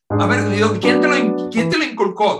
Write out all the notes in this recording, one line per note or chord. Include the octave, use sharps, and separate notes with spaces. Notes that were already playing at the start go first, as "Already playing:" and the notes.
G#2 G#3 D4
F#3 B3 D4
E3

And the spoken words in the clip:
a ver, ¿quién te lo, quién te lo inculcó?